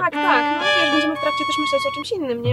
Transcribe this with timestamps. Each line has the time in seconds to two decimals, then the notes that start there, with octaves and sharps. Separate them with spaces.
0.13 D4
0.61 D5 G#5
1.18 C#6